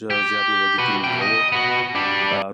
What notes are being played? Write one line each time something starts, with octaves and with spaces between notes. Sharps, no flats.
G4
F#4 B4
B2 G5
D#5
B3 F#4
G3 D4